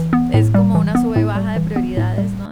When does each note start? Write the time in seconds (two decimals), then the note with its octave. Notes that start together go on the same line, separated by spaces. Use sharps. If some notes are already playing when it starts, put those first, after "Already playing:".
Already playing: E3
0.13 B3
0.34 A2
0.54 G3
0.75 E3
0.95 B3
1.16 A2
1.35 G3
1.56 E3
1.76 B3
1.97 A2
2.18 G3